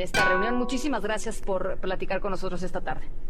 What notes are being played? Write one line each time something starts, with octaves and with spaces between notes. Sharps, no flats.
F#4 B4 G5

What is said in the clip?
esta reunión. Muchísimas gracias por platicar con nosotros esta tarde.